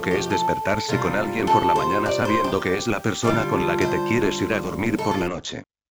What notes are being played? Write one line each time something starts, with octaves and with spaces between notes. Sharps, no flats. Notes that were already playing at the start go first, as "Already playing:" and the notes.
Already playing: F3 A3
G4
G4
A4
C3 G3 F4
A4
C5
D5
C5
G4
D3 G3 D4 F4
C5
A4
F4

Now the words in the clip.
que es despertarse con alguien por la mañana sabiendo que es la persona con la que te quieres ir a dormir por la noche.